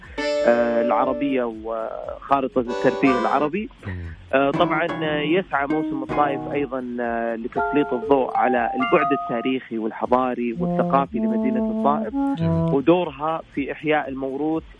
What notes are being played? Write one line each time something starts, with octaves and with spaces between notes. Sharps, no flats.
D4 A4
G#4
D4 G4 B4 C#5
G#3 B4 C5 F5 D6
D#3 E3 F#3 D4 E4
C2 E3 F3 D4 C#5
D#4
B2 D#3 F#4 D#5 G#5 C6
G#4 F5 A5 F6
A4
G5
G5
F5 D6 F6 C7 F7
F5 D#6
F3
A3
C#4
E3